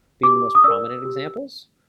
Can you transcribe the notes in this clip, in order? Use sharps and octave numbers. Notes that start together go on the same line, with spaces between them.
G4 D6
D#6
A#4 D5 E6
G4